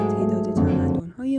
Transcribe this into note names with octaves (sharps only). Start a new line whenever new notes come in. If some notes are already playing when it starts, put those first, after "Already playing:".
Already playing: G#2 F#3 A3 G#4
G#2 F#3 A3
F#1 F2 D3